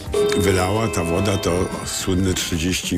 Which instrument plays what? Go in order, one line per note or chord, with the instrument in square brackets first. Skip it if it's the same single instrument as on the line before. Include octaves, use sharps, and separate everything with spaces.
[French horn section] G#2 E4 G4 [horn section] A3 [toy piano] G#4 [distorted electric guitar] C5